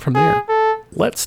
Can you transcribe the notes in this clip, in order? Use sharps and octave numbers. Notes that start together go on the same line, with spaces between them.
G#4
A4